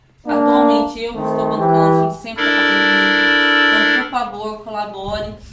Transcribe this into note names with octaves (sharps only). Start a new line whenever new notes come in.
A#3 D4
D#3 A3 C4
E3 G4
D4 E4 A4 A#4 D5